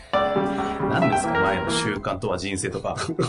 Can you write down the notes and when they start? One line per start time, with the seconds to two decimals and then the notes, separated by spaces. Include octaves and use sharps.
0.13 C#2 D5
0.36 C#3 G3
0.58 C#2
0.80 C#3 G3
1.01 G2 E5
1.12 G5
1.24 E3 A#3
1.35 A#4
1.46 G2
1.67 E3 A#3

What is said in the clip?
何ですか？前の習慣とは人生とか。